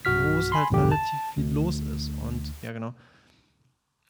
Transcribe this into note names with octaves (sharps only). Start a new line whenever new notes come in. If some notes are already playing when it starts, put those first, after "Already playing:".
B1 G2 F#4 F6 B6
G#5 B5 C6
A#1 E2 G2 B2 D3 G4
A5
D2